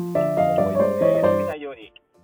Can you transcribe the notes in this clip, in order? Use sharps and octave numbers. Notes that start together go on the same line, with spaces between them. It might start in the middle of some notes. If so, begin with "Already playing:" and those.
Already playing: F3
D3 D5 E5
F2 D#5 F5
G2 D5 E5
C#5
G#3 C5 D5
E3 C#5 D#5
D#5
G2 C5 D5